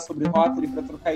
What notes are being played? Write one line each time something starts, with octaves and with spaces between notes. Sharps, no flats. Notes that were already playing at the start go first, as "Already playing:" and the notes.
F3
G#3
C4